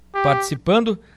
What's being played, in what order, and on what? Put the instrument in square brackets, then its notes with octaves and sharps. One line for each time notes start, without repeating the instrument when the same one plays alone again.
[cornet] G4